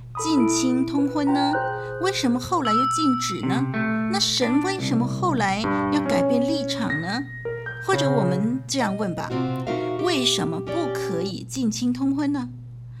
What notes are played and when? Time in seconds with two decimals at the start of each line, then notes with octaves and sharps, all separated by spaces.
0.15 A4 B5 D#6
0.38 E4 D7
0.98 B4
1.27 F4 G5 A#5
1.53 G#4 C5 F#6
2.65 E6
3.43 C3
3.74 A3
4.42 D4
4.79 C2
5.64 G2
6.06 C#4
6.90 A#6
7.45 A#4
7.66 G6
7.93 C#3
8.80 D#5
9.30 C3 C4 F4 F#4
9.67 D#4 F#4 A#4 E5 F5
9.99 G4
10.67 C#4 G4 D5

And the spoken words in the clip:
近亲通婚呢？为什么后来又禁止呢？那神为什么后来要改变立场呢？或者我们这样问吧：为什么不可以近亲通婚呢？